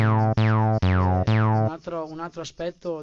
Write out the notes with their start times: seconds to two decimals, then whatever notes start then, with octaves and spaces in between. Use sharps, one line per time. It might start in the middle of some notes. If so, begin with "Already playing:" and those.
Already playing: A2
0.37 A2
0.82 F#2
1.27 A2